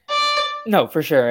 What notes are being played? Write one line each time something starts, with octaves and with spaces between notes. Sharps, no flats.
D5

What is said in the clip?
No, for sure.